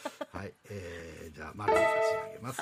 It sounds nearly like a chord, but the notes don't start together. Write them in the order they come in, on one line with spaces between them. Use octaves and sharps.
A4 D#5 E5